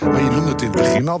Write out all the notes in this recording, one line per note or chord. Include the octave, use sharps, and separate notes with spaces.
E2 D3 G#3 D4 A4
F#3 B3 E4